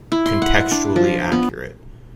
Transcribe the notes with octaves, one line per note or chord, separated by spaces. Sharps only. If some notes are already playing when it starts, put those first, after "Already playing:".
E4
C6
F#5
D4
F3
B3